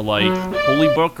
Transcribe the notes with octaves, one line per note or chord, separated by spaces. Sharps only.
F#3
D5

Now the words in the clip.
like holy book